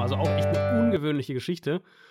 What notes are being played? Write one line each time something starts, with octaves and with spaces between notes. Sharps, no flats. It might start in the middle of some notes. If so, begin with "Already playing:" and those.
Already playing: G2
D3
D3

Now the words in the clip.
Also auch echt eine ungewöhnliche Geschichte.